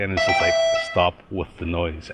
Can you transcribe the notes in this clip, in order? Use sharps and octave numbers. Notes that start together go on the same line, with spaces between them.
E5
G5
E5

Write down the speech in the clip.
And it's just like, stop with the noise.